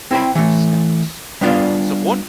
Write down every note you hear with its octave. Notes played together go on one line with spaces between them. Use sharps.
C4 E4 C5 G5 B5
E3 A3
G3 B3 D4 F4 D5 F5